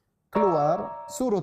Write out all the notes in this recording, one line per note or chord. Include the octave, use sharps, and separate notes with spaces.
D5 E5 A#5 C#6 E6 G#6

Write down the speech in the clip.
Keluar, suruh